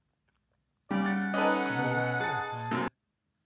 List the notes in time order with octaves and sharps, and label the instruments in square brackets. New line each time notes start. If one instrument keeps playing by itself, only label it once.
[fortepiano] C#3 [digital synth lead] G3 [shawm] D5
[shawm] F#5 [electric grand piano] A6
[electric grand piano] C#4 A4 [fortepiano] D#4 B4 D#5
[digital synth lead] B2
[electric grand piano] G#4 A6 [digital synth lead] A5
[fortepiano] F#2 C3